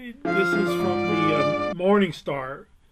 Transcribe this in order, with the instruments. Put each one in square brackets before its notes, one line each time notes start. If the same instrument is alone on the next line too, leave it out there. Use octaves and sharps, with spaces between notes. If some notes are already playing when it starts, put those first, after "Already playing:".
[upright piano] F3 [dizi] F5
[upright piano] F3
[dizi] D5
[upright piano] G#2
G#3
D4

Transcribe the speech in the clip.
this is from the um, Morningstar